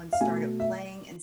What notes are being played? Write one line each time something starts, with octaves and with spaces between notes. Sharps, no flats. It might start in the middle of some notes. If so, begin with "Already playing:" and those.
F5
B2 A3 G#5
E5